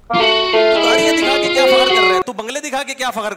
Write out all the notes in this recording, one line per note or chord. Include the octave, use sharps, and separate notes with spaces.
A#3
F4
A3 F#4
A3 F4
G#3 E4
A3
E4
G#3 F4
F4
C4
F#4
F#4 G#4